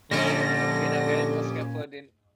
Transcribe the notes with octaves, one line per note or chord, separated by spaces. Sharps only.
F2 A#2 D3 G3 C#4 A#6